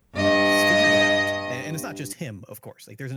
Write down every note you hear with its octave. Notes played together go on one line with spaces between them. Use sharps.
G2 D#5